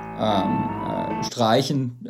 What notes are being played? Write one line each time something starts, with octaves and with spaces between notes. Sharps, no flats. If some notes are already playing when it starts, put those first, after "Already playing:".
Already playing: A1 G#5
G#2 E3 A3 A5
A1 A#5
B5
A#5
A5
E3 A3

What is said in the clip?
ähm, äh, streichen.